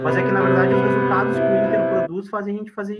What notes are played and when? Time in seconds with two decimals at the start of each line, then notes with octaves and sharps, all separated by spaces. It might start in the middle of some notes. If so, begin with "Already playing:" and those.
Already playing: C3
0.09 B3
0.40 C3
0.71 B3
1.02 B3
1.34 E4
1.64 E4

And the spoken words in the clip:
Mas é que, na verdade, os resultados que o Inter produz fazem a gente fazer